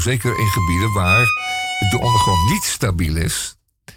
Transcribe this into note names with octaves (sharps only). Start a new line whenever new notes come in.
C6
D#6
F#5
B5